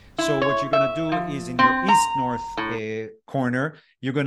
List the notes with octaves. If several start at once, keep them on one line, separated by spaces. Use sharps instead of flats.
E4
C#5
E5
F3
C4
A#5
A2